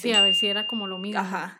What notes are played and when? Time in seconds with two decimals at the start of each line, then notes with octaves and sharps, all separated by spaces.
0.14 F7